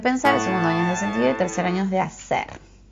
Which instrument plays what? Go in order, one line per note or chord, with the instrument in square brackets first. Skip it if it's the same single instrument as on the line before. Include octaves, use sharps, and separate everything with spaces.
[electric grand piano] A2 [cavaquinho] F#5 C#6 [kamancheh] A5